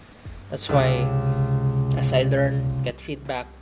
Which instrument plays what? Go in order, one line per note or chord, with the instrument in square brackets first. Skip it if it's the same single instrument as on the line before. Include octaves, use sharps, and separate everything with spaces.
[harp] C#2 C3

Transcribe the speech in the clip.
that's why as I learn, get feedback,